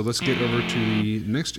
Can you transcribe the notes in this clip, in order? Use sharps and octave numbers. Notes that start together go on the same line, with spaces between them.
F3 A3